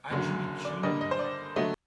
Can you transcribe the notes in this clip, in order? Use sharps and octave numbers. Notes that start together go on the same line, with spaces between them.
F#1 F#2 D3 F#3
D5
G2 D3 G3 A#3 D#5
D#5
C5
D5
D3 F#3 A3 D#5